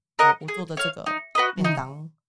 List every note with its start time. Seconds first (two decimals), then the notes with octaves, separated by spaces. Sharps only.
0.19 A#4 D#5 F#5
0.48 G#4
0.77 C#5 F5
1.06 D#4
1.35 F#4 B4 D#5
1.64 D#4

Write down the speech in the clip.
我我做的这个便当，